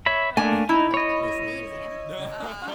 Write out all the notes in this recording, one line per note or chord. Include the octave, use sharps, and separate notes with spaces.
C#5 E5 B5
A3 A#3 D4 G#5
D#4 E4
C#5 D#5